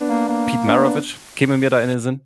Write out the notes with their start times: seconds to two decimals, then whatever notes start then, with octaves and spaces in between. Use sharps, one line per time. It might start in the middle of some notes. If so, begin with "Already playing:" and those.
Already playing: B3 D4
0.09 A#3
0.29 A#3
0.67 B3 D4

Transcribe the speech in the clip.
Pete Maravich käme mir da in den Sinn.